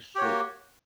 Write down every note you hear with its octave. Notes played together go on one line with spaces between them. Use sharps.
A#3 F#4 G4 C#5